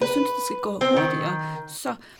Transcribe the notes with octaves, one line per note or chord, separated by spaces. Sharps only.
B4
C4
D#3